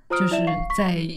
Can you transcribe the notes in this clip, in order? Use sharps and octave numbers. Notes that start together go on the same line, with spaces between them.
F4 C5 A#5 D#6 F6 D7
E4 D5 E5 E7
F5 C#6 C7
C#6 B6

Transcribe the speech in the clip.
就是在